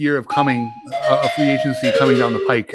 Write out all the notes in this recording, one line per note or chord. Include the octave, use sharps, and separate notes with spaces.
G#5
F5
D#5
F5
D#5
C#5
A#4
G#4
G4